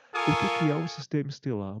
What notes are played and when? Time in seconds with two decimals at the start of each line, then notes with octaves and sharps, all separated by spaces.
0.14 F4 A4 A#4 G#5 C#6 D#6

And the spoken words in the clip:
O que, que é um sistema estelar?